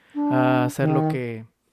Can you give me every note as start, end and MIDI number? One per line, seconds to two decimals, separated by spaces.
0.15 0.67 62
0.80 1.10 51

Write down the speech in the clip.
a hacer lo que